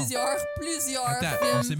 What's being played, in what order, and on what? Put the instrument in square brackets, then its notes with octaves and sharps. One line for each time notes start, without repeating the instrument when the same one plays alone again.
[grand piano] D5
D5
C#5